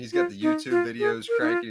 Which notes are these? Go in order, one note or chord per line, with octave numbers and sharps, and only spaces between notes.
F4
D#4
F4
G#4
A#4
D#4
F4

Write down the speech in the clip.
He's got the YouTube videos cranking.